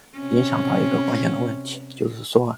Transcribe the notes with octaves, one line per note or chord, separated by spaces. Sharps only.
C3 C#4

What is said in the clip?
影响到一个关键的问题，就是说